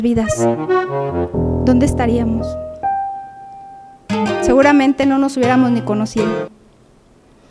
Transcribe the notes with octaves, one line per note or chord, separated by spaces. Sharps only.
D#5
A#2
D#3
F#4
C#3
F2
E1
D#5
G5
G#3 G#4 A4
D#4 F4 G4
G4
C#4
B2 C4 G#4
D#3 F3 A3